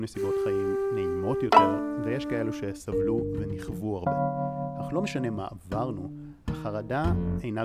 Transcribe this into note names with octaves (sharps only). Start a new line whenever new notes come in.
G4
A3 D4 E5 B5
G#1 D4 A#4
G1
D2 D3
F#2
D3 F3
D3 F#3 B3 C#5 F5 B5
D3
D#3
F#1 F2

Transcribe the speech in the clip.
נסיבות חיים נעימות יותר, ויש כאלו שסבלו ונכוו הרבה. אך לא משנה מה עברנו, החרדה אינה